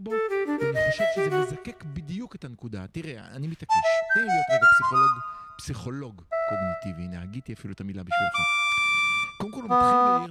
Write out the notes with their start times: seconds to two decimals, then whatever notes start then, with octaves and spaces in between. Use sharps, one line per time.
0.10 A4
0.30 G4
0.47 D4
0.59 A#4
0.75 D#5
0.99 E5
1.16 G4
1.31 F#4
3.70 A5
3.84 E5
4.10 G6
4.27 F#5
4.49 E5
4.62 F6
4.82 C6
4.93 D#6
6.32 E5
8.12 F5
8.34 D6
9.70 B3